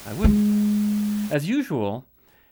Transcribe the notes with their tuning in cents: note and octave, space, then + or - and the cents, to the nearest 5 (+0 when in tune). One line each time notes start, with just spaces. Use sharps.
G#3 +5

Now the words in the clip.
I wouldn't. As usual,